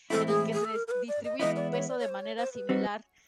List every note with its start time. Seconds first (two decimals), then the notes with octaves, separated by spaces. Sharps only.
0.10 A2 E3 G#3 C4 E4 A4
0.27 G#4
0.53 G#4
0.65 A4
0.76 A#4
0.87 A#4
0.91 B4
1.08 D5
1.25 D#5
1.39 E3 G#3 B3 E4 D#5
1.56 D5
1.73 C#5
1.88 D5
1.99 C#5
2.09 C5
2.20 C#5
2.37 C5
2.53 B4
2.69 G3 C4 D#4 F#4